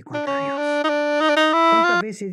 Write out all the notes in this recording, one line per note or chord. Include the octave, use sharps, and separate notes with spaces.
D4
C#4
D4
D#4
D4
D#4
D4
D#4
E4
F4